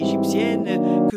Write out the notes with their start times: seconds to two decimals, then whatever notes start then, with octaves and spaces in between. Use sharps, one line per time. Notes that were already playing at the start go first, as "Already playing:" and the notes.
Already playing: G#2 E3 G3 C4 E4
0.64 D#3 F#3 A#3 D4